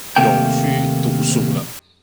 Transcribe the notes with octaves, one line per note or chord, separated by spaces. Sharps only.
D#2 C3 A3 A#3 G5